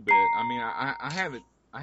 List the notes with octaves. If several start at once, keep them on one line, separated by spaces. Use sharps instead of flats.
A#5 C7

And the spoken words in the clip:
bit. I mean, I, I haven't I